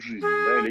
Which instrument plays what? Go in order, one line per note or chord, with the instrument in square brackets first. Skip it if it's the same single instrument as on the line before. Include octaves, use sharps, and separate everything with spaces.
[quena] G#4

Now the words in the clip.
жизни, да, или